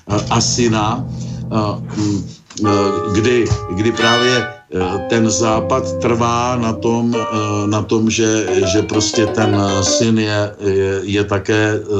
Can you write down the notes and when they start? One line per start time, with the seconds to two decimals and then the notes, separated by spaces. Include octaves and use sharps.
0.11 B2 E3 F3 A3
2.64 G#4 D5
3.95 D5 F#5
4.81 C4 G5 G#5
5.53 F#2 E3
6.47 C4 D4 D#4
7.13 A#4 D5
8.48 F#3
8.62 E5
8.77 A#4
8.94 D#4
9.14 C5
9.27 F#3
9.41 F#4
9.53 F5
9.68 C5
9.86 D4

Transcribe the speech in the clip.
a syna, kdy, kdy právě e, ten západ trvá na tom, e, na tom že, že prostě ten syn je, je, je také e,